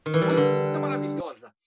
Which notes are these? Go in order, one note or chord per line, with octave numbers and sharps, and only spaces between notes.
D#3
E3
G3
D4
D3